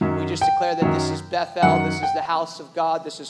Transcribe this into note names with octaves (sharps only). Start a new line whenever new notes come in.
F#2 D#3 F#3
G5
F#2 D#3 F#3
F#2 D#3 F#3 F#5
G5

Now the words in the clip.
We just declare that this is Bethel, this is the house of God, this is